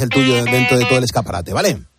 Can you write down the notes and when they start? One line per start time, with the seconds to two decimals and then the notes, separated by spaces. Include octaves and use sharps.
0.13 C4
0.48 B3
0.82 B3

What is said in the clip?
el tuyo dentro de todo el escaparate, ¿vale?